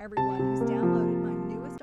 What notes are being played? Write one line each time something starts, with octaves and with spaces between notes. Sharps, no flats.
C3 A5
C3
A#3
F3